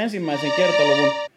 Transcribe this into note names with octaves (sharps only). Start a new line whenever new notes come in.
D5 A#5